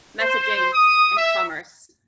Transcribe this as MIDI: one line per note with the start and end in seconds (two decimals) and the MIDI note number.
0.20 0.68 72
0.73 1.17 87
1.17 1.43 76